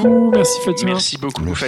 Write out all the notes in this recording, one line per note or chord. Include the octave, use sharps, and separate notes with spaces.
B4
B4